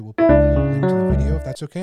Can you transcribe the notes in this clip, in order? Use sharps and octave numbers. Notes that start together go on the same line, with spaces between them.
E4
C#2 D4
C#3
F#3
C#2